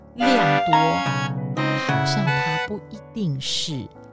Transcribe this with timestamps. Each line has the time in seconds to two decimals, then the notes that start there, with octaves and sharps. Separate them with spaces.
0.21 G3 B3 D4 F5
0.73 C#4 A#5 G#6
1.06 B1 C#3
1.57 C#2 C4 D#4 D#5
1.89 C#3 E4 F#5
2.27 B4 F#5 A5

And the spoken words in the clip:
量多，好像它不一定是